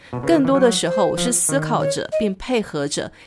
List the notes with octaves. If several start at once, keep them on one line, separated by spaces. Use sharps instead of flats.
B2
C#3 B4
D#3
E3
F#3
C5
F3
D#3
C#5
D#5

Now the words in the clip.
更多的时候，我是思考着并配合着